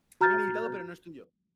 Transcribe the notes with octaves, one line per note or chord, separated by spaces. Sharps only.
F#4 A#5 F6 G6 A6